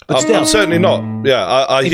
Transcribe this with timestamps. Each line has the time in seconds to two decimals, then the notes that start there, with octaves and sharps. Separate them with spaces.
0.18 D#4
0.70 A2